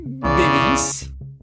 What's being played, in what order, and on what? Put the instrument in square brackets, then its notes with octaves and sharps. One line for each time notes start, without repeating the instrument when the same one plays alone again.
[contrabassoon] E2 [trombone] C#3 [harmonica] D5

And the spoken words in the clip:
bevis.